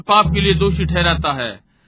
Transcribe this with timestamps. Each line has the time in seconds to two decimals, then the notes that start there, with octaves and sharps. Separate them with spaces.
0.25 D2 E3 F3